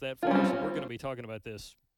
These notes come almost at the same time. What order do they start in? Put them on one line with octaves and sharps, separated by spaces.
F4 C#4 G3 C4